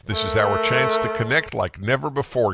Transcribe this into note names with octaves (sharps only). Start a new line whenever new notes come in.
A3 A#4